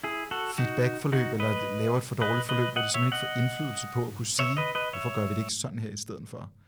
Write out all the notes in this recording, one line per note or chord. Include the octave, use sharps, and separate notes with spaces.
E4 G#4
F#4 A4
D#4 F#4
D#4 F#4
B4 D#5
B4 D#5
B4 D#5
D#5 F#5
C#5 E5
D#5 F#5
C#5 E5
B4 D#5
B4 D#5
C#5 E5